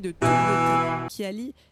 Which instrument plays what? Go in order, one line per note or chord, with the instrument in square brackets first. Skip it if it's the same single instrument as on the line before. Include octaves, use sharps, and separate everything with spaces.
[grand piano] B2 [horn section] E3